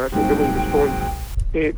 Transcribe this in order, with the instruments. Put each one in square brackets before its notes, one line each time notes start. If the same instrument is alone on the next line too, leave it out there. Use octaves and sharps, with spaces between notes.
[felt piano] D#2 G3 [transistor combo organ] G#2 C3 F#3 [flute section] G5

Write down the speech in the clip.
versión de Windows Phone, eh,